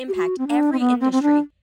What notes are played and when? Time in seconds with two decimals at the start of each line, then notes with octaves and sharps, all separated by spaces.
0.08 G4
0.15 F#4
0.38 C4
0.48 D4
0.72 C4
0.79 B3
1.01 C4
1.12 C4
1.23 D4